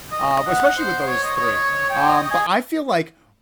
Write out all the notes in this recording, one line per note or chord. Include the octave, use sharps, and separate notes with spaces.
D#5
F#5
C5
C#5
D#5
C#5
G5
D#5
G#5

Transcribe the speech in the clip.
uh, especially with those three. Um, but I feel like